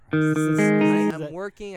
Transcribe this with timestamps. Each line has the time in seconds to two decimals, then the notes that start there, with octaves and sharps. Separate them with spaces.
0.13 D#3
0.36 D#3
0.59 G#3
0.81 D#4